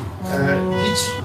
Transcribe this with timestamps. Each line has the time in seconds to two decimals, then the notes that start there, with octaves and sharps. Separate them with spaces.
0.21 F#3
0.73 B4